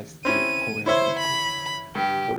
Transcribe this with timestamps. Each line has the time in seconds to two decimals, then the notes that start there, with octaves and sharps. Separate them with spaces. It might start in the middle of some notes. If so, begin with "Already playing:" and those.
0.25 C4 C#4 E4 D#7
0.86 E4 C5 C#5 E5
1.19 B5
1.95 G2 G4